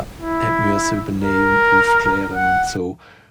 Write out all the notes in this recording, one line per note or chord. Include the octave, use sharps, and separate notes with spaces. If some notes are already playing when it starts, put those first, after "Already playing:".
E4
A#4
F#5